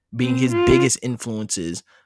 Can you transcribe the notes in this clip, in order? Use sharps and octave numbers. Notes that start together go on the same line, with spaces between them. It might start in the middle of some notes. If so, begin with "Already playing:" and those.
C4
F4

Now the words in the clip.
being his biggest influences